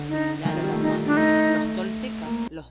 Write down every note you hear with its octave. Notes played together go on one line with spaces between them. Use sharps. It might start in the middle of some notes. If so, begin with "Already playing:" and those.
Already playing: D3
D#4
D#3
F3
G3
A3
D#4
D4
A3 D#4
A#3